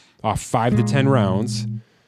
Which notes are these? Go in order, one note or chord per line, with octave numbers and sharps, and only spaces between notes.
A#2 G#3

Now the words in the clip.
off five to ten rounds